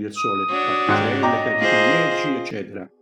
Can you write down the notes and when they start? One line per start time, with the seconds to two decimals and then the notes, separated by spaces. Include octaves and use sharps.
0.17 D#6
0.50 D4 F#4 C#5
0.88 G#2 F#5 G5
1.23 D#5 G5 A#5 D6
1.59 F4 G#4 C5